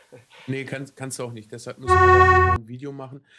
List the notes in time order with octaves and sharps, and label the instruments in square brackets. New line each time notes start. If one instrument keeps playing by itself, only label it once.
[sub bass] F2 [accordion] F#4